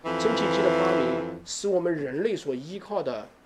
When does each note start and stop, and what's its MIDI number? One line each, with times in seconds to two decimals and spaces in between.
0.04 1.39 41
0.04 1.39 52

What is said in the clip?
蒸汽机的发明使我们人类所依靠的